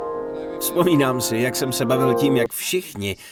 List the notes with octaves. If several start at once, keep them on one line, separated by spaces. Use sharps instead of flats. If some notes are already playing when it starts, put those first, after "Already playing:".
Already playing: F3 D#4 F4 G#4 A#4
C3
F3
F3
C3
C3
A#3
F3 C4
A#2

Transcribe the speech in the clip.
Vzpomínám si, jak jsem se bavil tím, jak všichni,